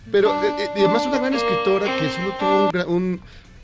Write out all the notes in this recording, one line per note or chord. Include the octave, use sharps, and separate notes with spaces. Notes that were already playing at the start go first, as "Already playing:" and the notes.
D4
D4
A#3
C4
D4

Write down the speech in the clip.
Pero eh, eh, y además una gran escritora que solo tuvo un, un